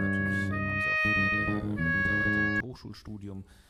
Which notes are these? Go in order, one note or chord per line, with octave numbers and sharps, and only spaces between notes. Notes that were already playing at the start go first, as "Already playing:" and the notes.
Already playing: G2 C#5
D#5
G#2
G2
G#2
G#2
G#2
E2 C#5
G2
G2
G#2
G#2